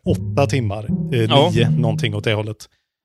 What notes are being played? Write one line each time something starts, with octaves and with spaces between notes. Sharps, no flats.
G#2 F#3
E3 F#3 G3
D#3 G3 A#3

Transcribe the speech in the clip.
åtta timmar, eh, Ja. nio, någonting åt det hållet.